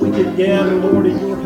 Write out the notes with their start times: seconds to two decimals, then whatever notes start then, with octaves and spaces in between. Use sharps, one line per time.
0.01 G#2
0.46 F#3
0.92 G#2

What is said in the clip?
we can gather, Lord, in your